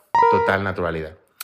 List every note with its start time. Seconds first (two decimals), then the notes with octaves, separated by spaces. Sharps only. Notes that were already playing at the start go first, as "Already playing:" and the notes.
0.15 A#5
0.19 B5
0.22 A#4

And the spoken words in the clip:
total naturalidad.